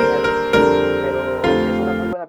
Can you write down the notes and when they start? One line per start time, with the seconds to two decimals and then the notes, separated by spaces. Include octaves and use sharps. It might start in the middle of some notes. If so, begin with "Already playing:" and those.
Already playing: D#2 D3 G3 A#3 C4 D4 A#4 C5
0.24 A#4
0.53 F2 D3 G3 D4 A#4
1.43 F2 D3 A3 C4 F4 G4 F5